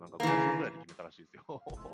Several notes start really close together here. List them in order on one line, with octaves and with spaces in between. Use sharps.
A#3 E3 C#3